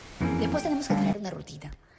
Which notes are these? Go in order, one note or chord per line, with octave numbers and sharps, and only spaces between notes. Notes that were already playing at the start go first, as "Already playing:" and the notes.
F2 E3 A#3 C4 C#4 G#4
G5
D3 G3 A3 C#4 F5 A5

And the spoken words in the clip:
Después tenemos que crear una rutina.